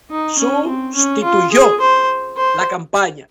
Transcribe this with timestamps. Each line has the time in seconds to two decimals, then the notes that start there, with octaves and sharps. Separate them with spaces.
0.10 D#4
0.38 C#4
0.67 C4
0.95 C#4
1.23 F4
1.52 G#4
1.80 C5
2.37 C5